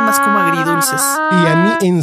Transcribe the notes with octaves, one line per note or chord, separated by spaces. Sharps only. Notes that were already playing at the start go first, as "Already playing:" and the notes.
Already playing: C#4
C4
D4
C#4
C4
C#4
D#4
E4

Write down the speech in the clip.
más como agridulces. Y a mí en